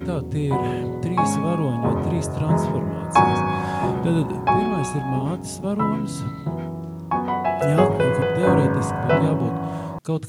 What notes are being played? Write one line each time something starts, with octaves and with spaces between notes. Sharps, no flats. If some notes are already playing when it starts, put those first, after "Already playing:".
Already playing: E1 E2 C#3 F#3
E1 E2 B2 F#3 B3 F#5 B5
G#1 G#2 G#3 C#4 G#5 C#6
F#1 E2 B2 G#3
F#2 E3 G#3
G#1 F#2 F#3 B3 G#5 C#6
C#2 B2 F#3 B3
B1 B2 F#3 G#5 C#6
F#2 C#3 G#3
C#2 C#3 E3 B3 B5 E6
F#2 E3 B3
F#2 F#3 B3 G#5 C#6
F#5 B5
E5 G#5
B4 E5
G#1 F#2 E3 G#4 C#5
B4
B4
G#1 F#2 C#3 G#3 C#4 B4
G#1 F#2 E3 C#4 B4 E5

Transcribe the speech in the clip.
tā, tie ir trīs varoņi vai trīs transformācijas. Tad pirmais ir mātes varonis, ja, un kur teorētiski būtu jābūt kaut